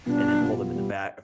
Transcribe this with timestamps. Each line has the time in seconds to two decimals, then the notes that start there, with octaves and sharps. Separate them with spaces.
0.06 B2 G3 B3 D4 F4
0.41 B2 G3 B3 F4
0.76 G3